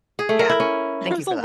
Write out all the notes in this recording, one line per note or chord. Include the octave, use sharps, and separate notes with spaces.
G#4
A3
A#4
E4
C#4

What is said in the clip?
Yeah. Thank It was a that.